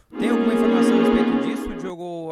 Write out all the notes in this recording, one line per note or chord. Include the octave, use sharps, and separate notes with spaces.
A#3 B3 C#4 D#4 F4 G#4